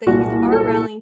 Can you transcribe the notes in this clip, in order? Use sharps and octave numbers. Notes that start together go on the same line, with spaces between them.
C2 A#2 F#4
A4